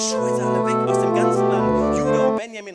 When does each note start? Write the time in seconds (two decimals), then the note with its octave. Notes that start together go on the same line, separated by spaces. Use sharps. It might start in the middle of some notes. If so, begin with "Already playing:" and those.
Already playing: A3
0.11 C5
0.16 B2 B4
0.40 A3 B4
0.63 B2 A4
0.87 A3 G4
1.10 B2 F4
1.22 A4
1.34 A3 G4
1.57 D2 B4
1.81 D3 D5
2.04 A3 C5
2.20 C4